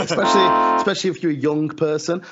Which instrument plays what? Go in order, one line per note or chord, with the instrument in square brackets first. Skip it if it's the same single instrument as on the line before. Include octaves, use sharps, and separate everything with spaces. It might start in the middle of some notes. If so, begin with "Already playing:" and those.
[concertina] A3 C4 D#4 F4